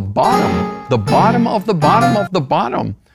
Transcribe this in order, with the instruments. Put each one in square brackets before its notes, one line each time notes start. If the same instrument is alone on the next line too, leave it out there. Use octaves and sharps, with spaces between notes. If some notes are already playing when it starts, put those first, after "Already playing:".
[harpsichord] G4
[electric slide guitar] F#3 A3 C#4 F#4 A#4 [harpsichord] G#4
[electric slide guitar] C#3 F#3 B3 D#4 F#4 [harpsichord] A4
[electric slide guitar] C3 F3 A#3 D4 [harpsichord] G4
[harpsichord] F4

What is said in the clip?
bottom, the bottom of the bottom of the bottom